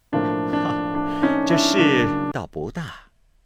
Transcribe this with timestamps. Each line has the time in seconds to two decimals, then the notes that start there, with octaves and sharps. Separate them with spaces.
0.12 B1 A2 F3 A#3 D4
0.53 D4
0.95 D4
1.22 C#4 D#4
1.50 D4 E4
1.78 C#2 C#3 F#3 A#3 D4